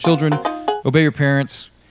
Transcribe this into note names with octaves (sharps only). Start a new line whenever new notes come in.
B3 F4
F#3 A#3 C4
D#4 F4 D#5
G#4 F#5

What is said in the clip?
Children, obey your parents,